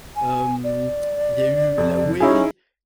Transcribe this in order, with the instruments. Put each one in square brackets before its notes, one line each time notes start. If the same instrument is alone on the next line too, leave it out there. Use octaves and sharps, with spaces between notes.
[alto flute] G#5
D5
[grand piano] F2 C3
[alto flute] C#4 [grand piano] D#4 E4 G#4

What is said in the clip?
il y a eu la way.